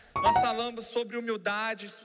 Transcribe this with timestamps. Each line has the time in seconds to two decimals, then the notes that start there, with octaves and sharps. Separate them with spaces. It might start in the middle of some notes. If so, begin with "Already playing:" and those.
0.16 C#6
0.26 A#5
0.36 F#5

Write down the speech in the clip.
nós falamos sobre humildade,